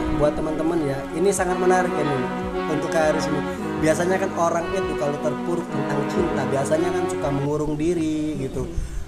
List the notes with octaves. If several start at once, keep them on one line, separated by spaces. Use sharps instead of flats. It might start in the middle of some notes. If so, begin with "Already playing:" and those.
Already playing: F#3 B3 D#4
F#3 C#4
F#3 B3 F#4
D#4
F#3 C#4 F#4
D#4
D#3 G#3 B3 F#4
F#3 B3 F#4
D#3 G#3 B3
F#3 C#4 F#4